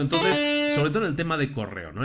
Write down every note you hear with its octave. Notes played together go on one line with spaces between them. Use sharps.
E4
A4
D4